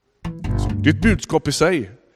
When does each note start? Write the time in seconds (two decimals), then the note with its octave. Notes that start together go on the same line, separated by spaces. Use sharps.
0.24 E3
0.44 G1 B2
0.66 D2 G2
1.02 F#1 D#2